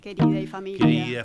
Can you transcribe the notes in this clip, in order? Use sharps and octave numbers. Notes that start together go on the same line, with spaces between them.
D#3 A#3 D#4
D#3 A#3 D#4